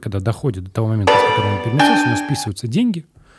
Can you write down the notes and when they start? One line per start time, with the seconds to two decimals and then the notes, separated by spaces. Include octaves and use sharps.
1.07 G3 B3 A4 D5
1.79 D4 G5 G#5